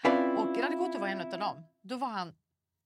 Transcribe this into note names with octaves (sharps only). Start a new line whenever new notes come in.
C4 C#4 E4 F4 B4 D5